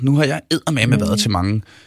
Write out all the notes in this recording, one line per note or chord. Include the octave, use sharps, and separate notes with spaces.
B2
C#3
G#3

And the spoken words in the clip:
Nu har jeg eddermame været til mange